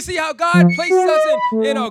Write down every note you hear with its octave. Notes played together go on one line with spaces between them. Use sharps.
F3
C#7
F#4
D#5
B5
A3